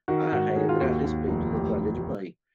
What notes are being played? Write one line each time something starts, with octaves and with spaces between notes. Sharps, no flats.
D#3 F#4
G#2 F#4
D#3 G#4
F4
D#2 F#4
D#2
F1
A1 G4